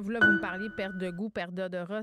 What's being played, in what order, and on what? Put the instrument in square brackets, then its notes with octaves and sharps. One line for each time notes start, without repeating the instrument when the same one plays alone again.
[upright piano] F#6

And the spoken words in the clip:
Vous, là, vous me parliez perte de goût, perte d'odorat.